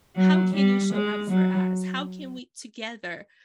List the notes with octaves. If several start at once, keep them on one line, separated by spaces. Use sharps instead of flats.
F#3
G3
G#3
F#3